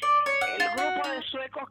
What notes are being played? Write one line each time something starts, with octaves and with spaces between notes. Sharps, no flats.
D5
C#5
F#5
F4
F#4
D#4